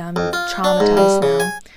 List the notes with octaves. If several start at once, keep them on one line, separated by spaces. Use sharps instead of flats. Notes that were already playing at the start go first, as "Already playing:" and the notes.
F2
F4
D4
G#2
G3
C#3
G#5